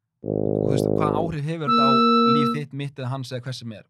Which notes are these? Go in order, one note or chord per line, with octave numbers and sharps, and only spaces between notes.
G#1
A#3 E6